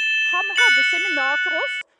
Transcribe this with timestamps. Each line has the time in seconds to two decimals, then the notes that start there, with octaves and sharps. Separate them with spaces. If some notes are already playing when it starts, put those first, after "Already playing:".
Already playing: A6 E7 G7
0.56 F#6 A6 C#7 F#7